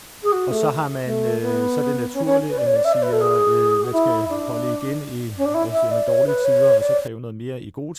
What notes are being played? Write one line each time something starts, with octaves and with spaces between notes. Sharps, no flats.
G#4
F#4
A3
A3
B3
C#4
C#4
B4
D5
C#5
D5
E5
D5
B4
A4
G#4
F#4
E4
D4
C#4
D4
E4
E5
D5
C#5
B4
C#5
D5